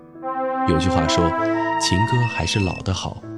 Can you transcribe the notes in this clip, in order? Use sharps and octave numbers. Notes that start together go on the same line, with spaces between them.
C4
E4
A#5
E7